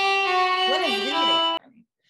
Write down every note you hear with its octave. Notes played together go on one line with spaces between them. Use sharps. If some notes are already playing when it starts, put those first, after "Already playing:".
Already playing: G4
F#4
F#4
G4
E4